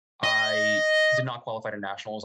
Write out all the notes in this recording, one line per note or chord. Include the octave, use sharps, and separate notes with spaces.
D#5